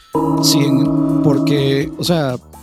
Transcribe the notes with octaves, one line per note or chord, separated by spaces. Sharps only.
D#3 C#4 D#4 E4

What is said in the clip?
si en porque, o sea,